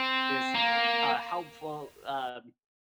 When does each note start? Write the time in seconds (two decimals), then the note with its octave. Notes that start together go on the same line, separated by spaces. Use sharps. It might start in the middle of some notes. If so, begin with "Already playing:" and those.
Already playing: C4
0.55 A#3